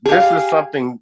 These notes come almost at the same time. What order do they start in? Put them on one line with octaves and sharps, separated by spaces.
G#4 G4 F5